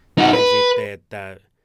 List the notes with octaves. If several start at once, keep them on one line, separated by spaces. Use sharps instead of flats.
D#4 F#4
B4